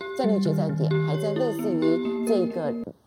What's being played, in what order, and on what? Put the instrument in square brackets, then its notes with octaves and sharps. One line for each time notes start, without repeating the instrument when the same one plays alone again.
[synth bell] G4
G3
D#3
D#3
G4
C#5
E4
B3
G4
A#3
A#4
A#3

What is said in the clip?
战略决战点还在类似于这个